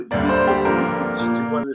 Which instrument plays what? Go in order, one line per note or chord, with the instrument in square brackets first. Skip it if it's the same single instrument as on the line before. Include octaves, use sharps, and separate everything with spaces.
[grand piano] D2 D3 G3 A#3 D5
C5
G4
G2 D3 F3 A#3 A#4
A#2 A#3